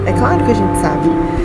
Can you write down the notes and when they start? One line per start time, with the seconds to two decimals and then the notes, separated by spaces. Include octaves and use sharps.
0.06 G2 F3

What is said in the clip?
É claro que a gente sabe.